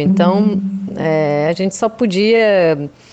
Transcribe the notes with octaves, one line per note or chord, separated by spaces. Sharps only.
F#3 G3